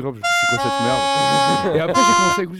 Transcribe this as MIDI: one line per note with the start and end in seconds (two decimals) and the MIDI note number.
0.24 0.56 77
0.58 1.75 61
1.95 2.34 65